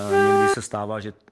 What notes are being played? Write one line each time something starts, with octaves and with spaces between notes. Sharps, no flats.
G4